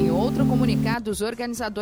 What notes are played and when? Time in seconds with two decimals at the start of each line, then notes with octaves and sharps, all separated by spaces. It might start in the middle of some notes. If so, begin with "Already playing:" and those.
Already playing: D2 D3 A3 C4 G4
0.38 D2 D3 A3 C4